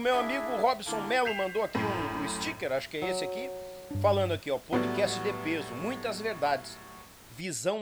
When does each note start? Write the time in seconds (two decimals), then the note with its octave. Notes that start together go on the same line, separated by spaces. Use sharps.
0.12 D4 E4 G#4 E5
0.86 D3 A#3 D4 E4
1.25 G6 B6 C7 E7 F7
1.74 F#2 A2
3.02 F#3
3.91 G2 D4
4.73 A2 F#3 G3 B3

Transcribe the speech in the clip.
meu amigo Robson Melo mandou aqui um, um sticker, acho que é esse aqui, falando aqui, ó, podcast de peso, muitas verdades. Visão